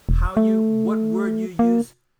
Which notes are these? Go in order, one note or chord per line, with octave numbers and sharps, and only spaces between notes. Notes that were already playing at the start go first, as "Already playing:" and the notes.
E1
A3
A#3